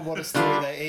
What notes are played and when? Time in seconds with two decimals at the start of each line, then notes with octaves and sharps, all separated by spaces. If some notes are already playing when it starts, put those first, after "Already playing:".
0.34 D3 G3 D4 F4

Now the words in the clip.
want a story, they